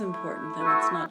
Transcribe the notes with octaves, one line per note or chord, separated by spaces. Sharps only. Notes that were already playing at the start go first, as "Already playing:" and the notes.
Already playing: A3
E4
A3
B4
E4 F#4 A4